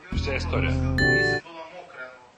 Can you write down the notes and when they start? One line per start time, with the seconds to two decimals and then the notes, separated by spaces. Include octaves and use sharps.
0.12 E1 E2
0.54 C3
0.98 A#1 D3 E3 F#4 G4 A6